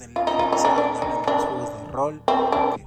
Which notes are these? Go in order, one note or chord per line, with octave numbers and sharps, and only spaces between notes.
F4
D#4
F4
D#4
D4
D4
D#4
D4
C4
D4